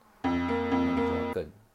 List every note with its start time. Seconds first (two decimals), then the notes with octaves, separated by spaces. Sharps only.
0.24 F2
0.49 A#3
0.72 F2
0.97 A#3